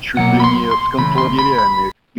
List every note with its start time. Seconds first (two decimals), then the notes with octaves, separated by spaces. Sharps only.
0.17 B2 F#3 A#3 F#5
0.40 B5
0.44 C6
0.71 C6
0.98 C#3 E3 A3 B5
1.18 C6
1.39 B5
1.59 B5